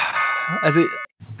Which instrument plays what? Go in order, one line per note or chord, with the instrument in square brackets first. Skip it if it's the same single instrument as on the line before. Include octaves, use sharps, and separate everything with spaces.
[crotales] C#6 D#6 F#6 A6 C7 C#7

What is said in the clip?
Also,